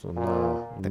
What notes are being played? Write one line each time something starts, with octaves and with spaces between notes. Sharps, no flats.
A#2